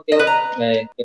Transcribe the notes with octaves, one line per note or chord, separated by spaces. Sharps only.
D#5
B4
A#5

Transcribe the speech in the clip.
aquellos eh, que